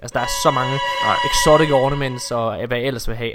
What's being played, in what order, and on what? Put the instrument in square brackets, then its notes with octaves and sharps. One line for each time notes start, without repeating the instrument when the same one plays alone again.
[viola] C#5 B5